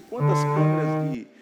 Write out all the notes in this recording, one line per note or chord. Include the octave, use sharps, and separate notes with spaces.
D3
D#3